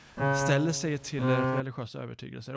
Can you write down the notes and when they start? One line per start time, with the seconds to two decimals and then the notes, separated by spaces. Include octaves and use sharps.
0.18 C#3
1.20 C3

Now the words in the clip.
ställer sig till religiösa övertygelser.